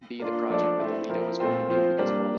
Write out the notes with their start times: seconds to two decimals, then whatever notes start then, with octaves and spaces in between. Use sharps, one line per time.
0.20 A#3 D4 F4
0.50 F3 A3 D4 A4 D5
0.80 A3 C4 E4
1.09 F3 C4 E4 A#4
1.39 A#2 A3 C4 F4
1.68 F3 C4 F4 C5
1.99 G3 A#3 D4